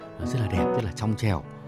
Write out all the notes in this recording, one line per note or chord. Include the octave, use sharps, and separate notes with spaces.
B2
F#3 B3